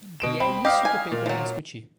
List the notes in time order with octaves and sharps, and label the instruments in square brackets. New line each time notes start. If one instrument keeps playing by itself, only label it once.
[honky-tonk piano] B2 D7 E7
[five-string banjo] C4 [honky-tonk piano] B5
[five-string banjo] G4 [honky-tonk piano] D#5 F5
[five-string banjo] G#5
[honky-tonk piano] A#2
[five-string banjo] F3 F#3